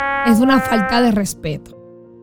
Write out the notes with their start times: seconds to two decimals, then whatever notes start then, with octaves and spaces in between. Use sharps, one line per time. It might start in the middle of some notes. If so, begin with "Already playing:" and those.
Already playing: C#4
0.40 C4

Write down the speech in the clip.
es una falta de respeto.